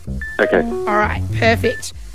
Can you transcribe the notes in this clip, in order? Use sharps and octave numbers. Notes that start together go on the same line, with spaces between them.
C2
A6
D#5
A#3
F#4
F4
E2
F#2
A2
F#2
A6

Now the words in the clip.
Okay. All right, perfect.